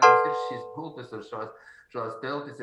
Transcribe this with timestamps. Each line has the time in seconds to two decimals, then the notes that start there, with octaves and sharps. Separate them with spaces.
0.02 A4 B4 D5 F#5 A5 C6